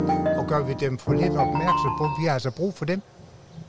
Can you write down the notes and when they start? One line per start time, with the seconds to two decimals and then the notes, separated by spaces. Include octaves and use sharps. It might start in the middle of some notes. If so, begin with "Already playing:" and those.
Already playing: F2 D3 G3 A#3 D#4
0.09 G5
0.26 D#5
1.07 D2 D3 F3
1.23 F5
1.39 G5
1.55 A#5
1.68 C6
1.72 A#5
1.88 A5
2.04 A#5